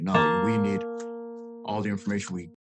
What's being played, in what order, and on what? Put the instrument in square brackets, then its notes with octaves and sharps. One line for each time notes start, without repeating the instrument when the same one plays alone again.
[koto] A#3 A5